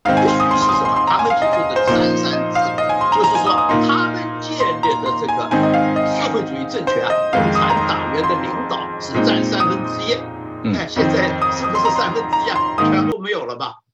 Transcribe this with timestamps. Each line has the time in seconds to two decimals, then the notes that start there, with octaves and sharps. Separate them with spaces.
0.05 G#2 D#3 C4 D#4 F5
0.17 G#5
0.28 C6
0.40 D#6
0.51 C6
0.62 C6
0.69 D#6
0.74 C6
0.85 C6
0.96 C6
1.07 A#5
1.19 G#5
1.30 F5
1.42 D#5
1.53 D#5
1.76 C5
1.87 A#2 F3 A#3 D#4 C5
2.33 D#5
2.55 F5
2.78 D#5
2.89 G#5
3.01 C6
3.12 A#5
3.24 A#5
3.35 G#5
3.46 D#6
3.58 D#6
3.69 A#2 A#3 D#4 C6
4.60 C6
4.83 A#5
5.06 C6
5.28 G#5
5.51 G#2 D#3 C4 D#4 G#5
5.63 D#5
5.74 F5
5.96 D#5
6.87 C5
7.10 D#5
7.33 F2 D#3 G#3 D#4 F5
7.55 D#6
7.62 C6
7.70 A#5
7.77 C6
8.24 C6
9.14 A#2 G#3 C4 D#4
9.60 D#6
10.96 F2 D#3 C4 D#4
11.42 D#6
11.64 D#6
11.75 C6
11.85 A#5
11.96 C6
12.33 A#5
12.56 C6
12.78 G#2 D#3 A#3 D#4 D#6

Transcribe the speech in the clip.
必须是什么？他们提出的三三制。就是说，他们建立的这个社会主义政权啊，共产党员的领导只占三分之一。哎，现在是不是三分之一啊？全部没有了吧？